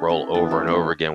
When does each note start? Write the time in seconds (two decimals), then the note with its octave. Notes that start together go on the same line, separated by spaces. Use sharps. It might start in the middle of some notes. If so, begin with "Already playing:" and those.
Already playing: D4 G#4
0.10 C4 E4
0.34 E3 B3 D4
0.51 A3 C4
0.67 G#3 B3